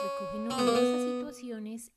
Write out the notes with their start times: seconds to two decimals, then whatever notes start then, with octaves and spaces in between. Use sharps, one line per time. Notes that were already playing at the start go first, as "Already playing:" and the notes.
Already playing: C#4
0.50 C4
0.58 B3
0.67 A#3
0.75 B3